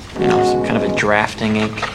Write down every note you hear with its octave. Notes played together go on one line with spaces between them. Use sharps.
B2 G#3 C#4 F#4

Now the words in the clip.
you know, some kind of a drafting ink.